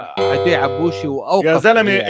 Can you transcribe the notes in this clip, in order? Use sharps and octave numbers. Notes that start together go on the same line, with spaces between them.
G2 C6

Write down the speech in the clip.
عدي عبوشي وأوقف يا زلمة يعني.